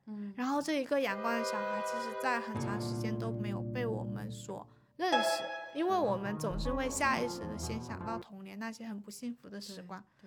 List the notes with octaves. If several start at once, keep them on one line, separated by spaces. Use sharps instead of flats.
G4 B4 C5 D#5
C2 A#2 D3
E5 G#5
G#2
B2
D#3
E1
C#4
F2
A#2
F3
E2
B2
F#2
F3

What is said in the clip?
嗯，然后这一个阳光的小孩，其实在很长时间都没有被我们所认识。因为我们总是会下意识的先想到童年那些很不幸福的时光，